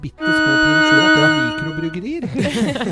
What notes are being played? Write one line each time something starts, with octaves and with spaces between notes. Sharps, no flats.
D#4 F#6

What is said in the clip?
bitte små produksjoner, at det var mikrobryggerier.